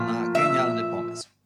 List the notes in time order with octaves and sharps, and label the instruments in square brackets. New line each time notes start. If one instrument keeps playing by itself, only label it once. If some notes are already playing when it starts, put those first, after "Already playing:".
Already playing: [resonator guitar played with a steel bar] A#2 F3 A3
E5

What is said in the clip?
na genialny pomysł.